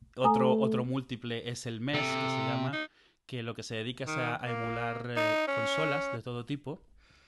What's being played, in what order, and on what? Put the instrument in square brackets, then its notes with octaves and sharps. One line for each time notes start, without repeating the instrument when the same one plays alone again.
[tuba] A3 [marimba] G#5 A#5 D#6
[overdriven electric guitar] C3 [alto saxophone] A4
[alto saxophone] D#4
[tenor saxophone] D#3
A#3
D#4
C#4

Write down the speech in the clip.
Otro, otro múltiple es el MES, que se llama, que lo que se dedica es a, a emular eh, consolas de todo tipo.